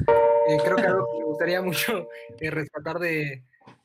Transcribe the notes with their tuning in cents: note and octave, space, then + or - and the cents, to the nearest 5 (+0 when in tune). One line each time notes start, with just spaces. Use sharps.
A#4 +0 D5 -10 A#5 -30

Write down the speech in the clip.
Eh, creo que algo que me gustaría mucho eh, rescatar de,